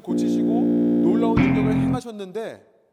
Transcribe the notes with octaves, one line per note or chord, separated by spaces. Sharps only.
A#1
F1 C#3 C4